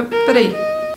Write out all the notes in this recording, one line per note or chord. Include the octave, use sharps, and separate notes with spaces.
A#4
D#5